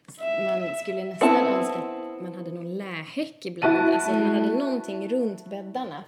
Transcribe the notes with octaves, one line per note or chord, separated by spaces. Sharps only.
E5
E5
B3 C4 E4 A5
E4 F#4 A5 D#7